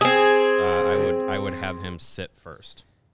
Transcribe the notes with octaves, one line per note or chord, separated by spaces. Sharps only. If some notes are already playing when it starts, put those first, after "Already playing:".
C4 G#4